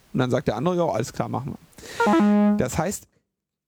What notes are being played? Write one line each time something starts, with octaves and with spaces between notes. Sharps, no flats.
A#4
G#3
E4
G#3